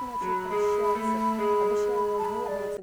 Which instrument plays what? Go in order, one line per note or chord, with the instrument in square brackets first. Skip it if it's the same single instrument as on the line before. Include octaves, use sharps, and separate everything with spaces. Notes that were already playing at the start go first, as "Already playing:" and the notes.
Already playing: [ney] B5
[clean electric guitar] F#3
G#3
A3
G#3
[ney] A5
B5
D5